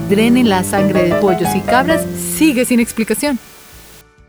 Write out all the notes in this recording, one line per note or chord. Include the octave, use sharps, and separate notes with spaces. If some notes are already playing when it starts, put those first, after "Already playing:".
Already playing: A1
G3
G2
D#3 D5
C#5 D#5
G#3 D5 E5
E5 F#5
G1 F#5 G#5
D#5 F5
F2
D5 E5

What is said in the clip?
drenen la sangre de pollos y cabras sigue sin explicación.